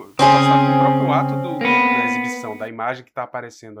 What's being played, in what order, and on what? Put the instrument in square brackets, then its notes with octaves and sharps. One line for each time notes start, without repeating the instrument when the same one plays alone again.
[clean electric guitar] C#3 [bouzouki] C4 C#4 G#4
[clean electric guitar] A#3 B3